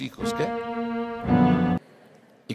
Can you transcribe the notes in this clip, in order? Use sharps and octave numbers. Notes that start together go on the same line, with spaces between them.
A#3
F#2 D3 F3 B3